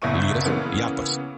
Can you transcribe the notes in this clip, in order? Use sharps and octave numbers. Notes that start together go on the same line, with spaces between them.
F#1 A#2 B3 E4 C#6 D#7
C#3 E3 A#3 B3 C#4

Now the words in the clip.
liras e harpas.